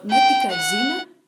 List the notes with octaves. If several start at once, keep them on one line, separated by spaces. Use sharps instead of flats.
G5
F#5